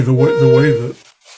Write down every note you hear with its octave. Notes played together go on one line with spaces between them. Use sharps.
A#4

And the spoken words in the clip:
the way the way that